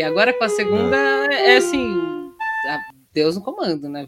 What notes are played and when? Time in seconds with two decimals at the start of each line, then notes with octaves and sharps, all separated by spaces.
0.03 B4
0.43 G#4
0.61 G#4
1.38 G4
1.56 F4
2.40 A5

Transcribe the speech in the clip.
Agora com a segunda é, é assim, a- Deus no comando, né?